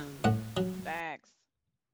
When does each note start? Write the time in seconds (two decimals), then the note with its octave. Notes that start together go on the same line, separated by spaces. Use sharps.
0.24 A2 F#5
0.57 F#3